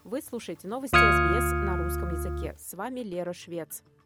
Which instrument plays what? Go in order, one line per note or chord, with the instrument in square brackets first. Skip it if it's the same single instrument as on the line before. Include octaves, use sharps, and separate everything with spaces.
[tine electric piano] D2 F4 D#6 F6 G#6 C#7